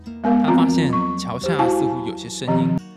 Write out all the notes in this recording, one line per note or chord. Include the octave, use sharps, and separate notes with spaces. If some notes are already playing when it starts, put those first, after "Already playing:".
G#3 B3 A#4 F5
F3 B3 C4 F4 A#5
F#3 C#6
G4 C5
E4 F#4 F5 G#5 A5
D#3 F3 C4 G4 A#5